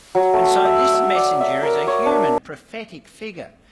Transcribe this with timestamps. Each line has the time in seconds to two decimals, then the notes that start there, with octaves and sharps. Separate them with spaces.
0.15 F#3
0.33 A3
0.65 E5
0.94 F#5
1.15 D5
1.40 E5
1.63 A#4
1.87 C#5
2.06 D4